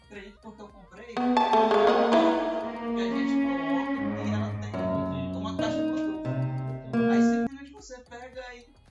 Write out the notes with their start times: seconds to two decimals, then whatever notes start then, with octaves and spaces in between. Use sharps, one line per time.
1.17 B3
1.37 A5
1.53 A3
1.71 G#3 F5
1.87 A#3 D#5 F#5
2.12 D#4 E4 B4
2.65 A#3
3.11 C#4
4.01 G#2
4.74 F#2
5.59 D#4
6.25 C3
6.93 A#3